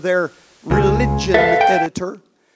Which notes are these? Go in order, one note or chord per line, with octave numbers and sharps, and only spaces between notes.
C#2 G#4
A4 B4 E5 F5
G5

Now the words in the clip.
their religion editor